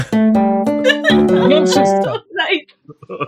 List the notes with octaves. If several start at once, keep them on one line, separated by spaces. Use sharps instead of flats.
A3
G3
D4
D2
F#3
G3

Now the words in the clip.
Wiem wszystko.